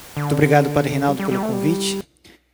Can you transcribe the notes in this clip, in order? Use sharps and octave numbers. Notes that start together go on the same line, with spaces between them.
D3
G3
G3
G3
A3
G3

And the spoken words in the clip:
Muito obrigado, Padre Reinaldo, pelo convite.